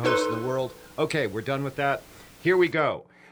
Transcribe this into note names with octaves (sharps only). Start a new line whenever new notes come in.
D#4 A4 B4 C6